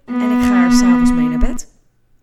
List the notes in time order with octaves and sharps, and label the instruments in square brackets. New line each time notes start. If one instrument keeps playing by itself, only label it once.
[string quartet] B3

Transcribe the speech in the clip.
en ik ga er s'avonds mee naar bed.